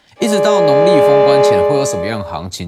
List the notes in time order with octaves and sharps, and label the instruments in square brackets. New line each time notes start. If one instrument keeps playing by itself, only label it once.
[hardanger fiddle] G#3 D5